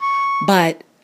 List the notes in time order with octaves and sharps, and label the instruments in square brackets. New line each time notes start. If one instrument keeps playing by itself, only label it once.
[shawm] C#6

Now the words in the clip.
But